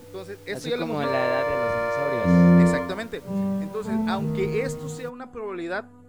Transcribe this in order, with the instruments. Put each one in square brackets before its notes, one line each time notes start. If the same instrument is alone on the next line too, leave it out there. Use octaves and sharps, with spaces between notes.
[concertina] F4 A#4 D5
[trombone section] F2
[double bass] G3
A3
D#3